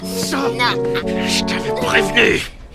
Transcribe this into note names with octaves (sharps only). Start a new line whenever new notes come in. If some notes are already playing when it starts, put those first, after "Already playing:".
Already playing: F#2 F#3 A3
A#4
D2 C3 F#3 A#4
A#4
F#2 F#3 A3
D2 D3 A3 A4
G4